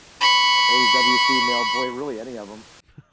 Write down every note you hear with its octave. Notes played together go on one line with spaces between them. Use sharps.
B5 C#6